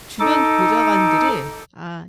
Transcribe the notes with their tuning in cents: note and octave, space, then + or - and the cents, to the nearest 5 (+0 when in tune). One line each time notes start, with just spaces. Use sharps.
D#4 +10 A4 +0 D6 +0